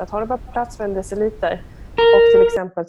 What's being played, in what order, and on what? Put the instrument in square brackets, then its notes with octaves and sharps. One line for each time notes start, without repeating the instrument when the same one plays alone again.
[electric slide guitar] A#4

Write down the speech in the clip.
Att har du bara plats för en deciliter och till exempel